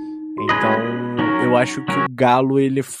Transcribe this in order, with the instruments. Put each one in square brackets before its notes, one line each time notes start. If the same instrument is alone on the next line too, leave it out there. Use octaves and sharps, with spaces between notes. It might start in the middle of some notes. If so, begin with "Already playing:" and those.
Already playing: [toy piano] D#4
F#4
[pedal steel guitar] G#3 C#4 G#4 B4 D#5 [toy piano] E4
[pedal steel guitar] F#3 C#4 F#4 A#4 [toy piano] D#4
[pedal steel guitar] F#3 C#4 F#4 A#4